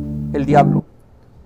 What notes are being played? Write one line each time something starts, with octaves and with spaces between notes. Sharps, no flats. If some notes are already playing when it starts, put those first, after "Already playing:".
Already playing: D2 D3 A3 D4
D3 G3 B3 E4 G4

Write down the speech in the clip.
el diablo.